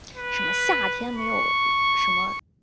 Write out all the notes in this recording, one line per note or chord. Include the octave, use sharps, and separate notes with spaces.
B4
C#6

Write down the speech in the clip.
什么夏天没有什么